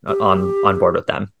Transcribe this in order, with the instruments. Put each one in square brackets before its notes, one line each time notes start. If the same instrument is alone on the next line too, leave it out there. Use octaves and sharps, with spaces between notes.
[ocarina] G4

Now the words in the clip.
on on board with them.